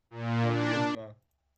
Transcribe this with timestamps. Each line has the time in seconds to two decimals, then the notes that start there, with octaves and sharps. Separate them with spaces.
0.11 A#2
0.48 D4